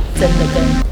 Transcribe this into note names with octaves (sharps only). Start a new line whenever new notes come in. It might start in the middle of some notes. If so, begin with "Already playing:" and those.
D#2 C4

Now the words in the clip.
真的跟